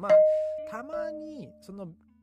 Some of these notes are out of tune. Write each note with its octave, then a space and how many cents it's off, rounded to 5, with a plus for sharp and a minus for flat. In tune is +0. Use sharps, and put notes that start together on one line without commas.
D#5 -10
D#5 -45